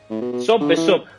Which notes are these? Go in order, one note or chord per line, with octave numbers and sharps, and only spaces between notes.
A2
B2
B2
D3
E3